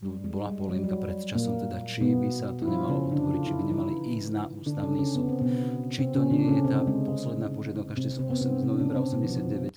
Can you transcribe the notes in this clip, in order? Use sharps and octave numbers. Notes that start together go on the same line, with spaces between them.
G3
G#3
G3
F#3
G3
F#3
A#2 A#3
B2 B3
E4
F3 F4
C#3 C#4
D3 D4
F4
E4
D#4
E3 E4
D3 D4
C#3 C#4
C#3 C#4
B3
C4
B2 B3
C3 C4
C#3 C#4
D3 D4
C#3 C#4
C3 C4
G#3
C3 C4
C3 C4
B3
C3 C4
C3 C4
D4
C#3 C#4
C3 C4
B2 B3
E3
F3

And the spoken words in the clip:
bola polémka pred časom, teda či by sa to nemalo otvoriť, či by nemali ísť na ústavný súd či to nie je tá posledná požiadavka ešte z, 8, z novembra 89,